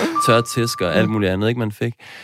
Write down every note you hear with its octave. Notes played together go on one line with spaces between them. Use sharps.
D6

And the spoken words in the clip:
tørre tæsk og alt muligt andet, ikke, man fik.